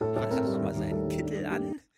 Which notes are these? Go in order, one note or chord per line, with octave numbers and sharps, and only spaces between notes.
A2 A4
A2 A4
C4 A#4
G3
D#2
D#2
G3 A4
D#3
D4
G2
A#3 G4